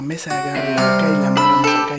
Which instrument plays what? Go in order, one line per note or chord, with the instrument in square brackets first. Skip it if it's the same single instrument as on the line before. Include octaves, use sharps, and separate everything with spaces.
[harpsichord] F#4
[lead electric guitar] C4 E5
[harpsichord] C3 [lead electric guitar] G3 [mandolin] F6
[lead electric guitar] D4 [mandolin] B5 E6
[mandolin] G4 A4